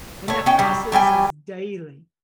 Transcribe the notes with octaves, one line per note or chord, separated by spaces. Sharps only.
A3 C#5
C#4 D#4 G5
F#3 G3
F#3 G3 G5 G#5